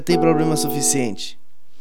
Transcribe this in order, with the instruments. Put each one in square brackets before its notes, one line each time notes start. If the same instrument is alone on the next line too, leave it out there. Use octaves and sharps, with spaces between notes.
[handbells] B3 E4 G4 A4 F#5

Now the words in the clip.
tem problema suficiente